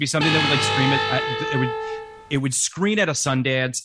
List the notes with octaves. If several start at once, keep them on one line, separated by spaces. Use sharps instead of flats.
A4 G#5